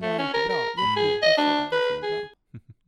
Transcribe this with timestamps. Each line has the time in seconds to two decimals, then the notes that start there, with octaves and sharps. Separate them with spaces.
0.02 A3
0.18 C#4
0.34 A#4
0.49 A#4
0.77 B5
0.96 G#4
1.22 D#5
1.37 D4
1.72 B4
2.03 G#4